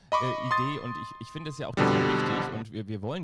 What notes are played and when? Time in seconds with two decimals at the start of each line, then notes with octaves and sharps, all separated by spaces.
0.12 D#5 B5 C#6 D6
0.51 C6 D#6 A6
1.77 F2 B2 D3 G3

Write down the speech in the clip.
äh, Idee und ich, ich finde es ja auch total wichtig und wir, wir wollen